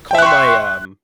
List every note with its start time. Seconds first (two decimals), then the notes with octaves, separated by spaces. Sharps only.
0.11 G5
0.15 E5
0.19 F#6
0.22 C#6
0.26 C6